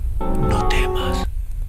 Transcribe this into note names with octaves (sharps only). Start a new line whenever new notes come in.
G#2 F#3 C4 A4
A4
G#4
F#4
F#3 C4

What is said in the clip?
no temas.